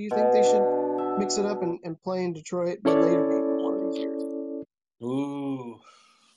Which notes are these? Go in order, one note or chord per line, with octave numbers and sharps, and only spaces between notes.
B2
D4
E5
C#4 E4 A4 C#5 D5